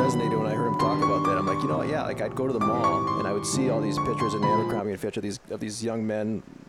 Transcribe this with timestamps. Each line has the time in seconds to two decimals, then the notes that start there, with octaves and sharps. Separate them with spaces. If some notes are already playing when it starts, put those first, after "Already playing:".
Already playing: G1 G2 D#3 F#3 B3 B5
0.79 G2 D#3 G3 B3 C6
1.02 C#6
1.25 D6
1.47 C#6
1.70 C2 A#2 F3
2.61 G#2 D#3 G3 C4 E4 D6
2.84 C#6
3.07 C6
3.52 G1 G2 D3 F3 G#3
3.97 C#6
4.20 C6
4.43 A#2 F3 G#3 B5